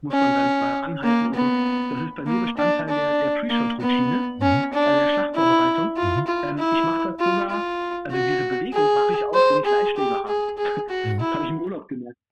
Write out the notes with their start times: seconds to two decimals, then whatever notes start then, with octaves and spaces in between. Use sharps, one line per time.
0.12 C#4
1.04 A#3
1.35 B3
2.27 A#3
2.58 D4
2.89 D4
3.50 A#3
3.81 B3
4.42 C#4
4.73 D4
5.35 E4
5.97 F4
6.27 F4
6.58 E4
7.20 F4
7.50 F4
8.11 F#4
8.73 G#4
9.35 C5
9.65 G#4
9.97 G4
10.28 G#4
10.58 G#4
10.89 F#4
11.20 E4